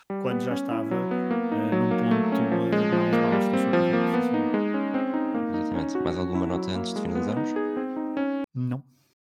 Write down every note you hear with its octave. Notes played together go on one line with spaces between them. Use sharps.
G3
B3
C#4
E4
F#3
B3
A#3
D#4
F#3
A#3
A3
C#4
F3
G#3
F3
A#3
G3
C4
F3
A#3
B3
D#4
G#3
C#4
C4
D#4
A#3
D#4
C#4
F#4
C#4
E4
F#3
A#3
G#3
B3
D#4
G#4
C4
D#4
C#4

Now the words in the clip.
quando já estava uh, num ponto uh, mais baixo da sua carreira profissional. Exatamente. Mais alguma nota antes de finalizarmos? Não.